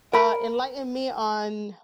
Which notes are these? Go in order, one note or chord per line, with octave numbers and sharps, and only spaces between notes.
A#4 B5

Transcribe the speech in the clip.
uh, enlighten me on